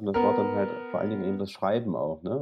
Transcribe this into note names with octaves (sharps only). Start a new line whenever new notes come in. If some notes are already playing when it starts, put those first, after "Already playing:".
B3 A#4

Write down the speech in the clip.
Und das war dann halt vor allen Dingen eben das Schreiben auch, ne?